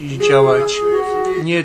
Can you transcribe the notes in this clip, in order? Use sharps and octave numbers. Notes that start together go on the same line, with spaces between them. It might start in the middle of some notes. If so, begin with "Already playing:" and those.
G#4
F#4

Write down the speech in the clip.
i działać. Nie